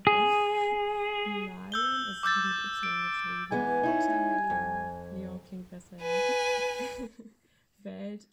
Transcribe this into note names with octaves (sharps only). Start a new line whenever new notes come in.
G#4
E6 G6 G7
D6 E6 G6 A6
D7
E3 G#3 B3 G#5
D#4 E4 C#5
F2
B4 G#5